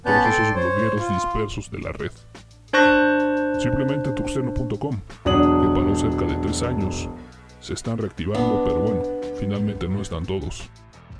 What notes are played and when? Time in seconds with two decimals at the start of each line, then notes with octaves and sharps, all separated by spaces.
0.06 B3 C#4 B4 D5 A5 G6
0.24 A4 D5 G5 C6
0.55 C5 C#5
0.99 F4
2.73 D4 C5 A5 C#6 F#6 A#6
5.25 E1 F#3 D4 C#5 D#6 F#7
8.34 B3 D4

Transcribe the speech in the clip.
todos esos blogueros dispersos de la red. Simplemente tuxteno.com, que paró cerca de tres años. Se están reactivando, pero bueno, finalmente no están todos.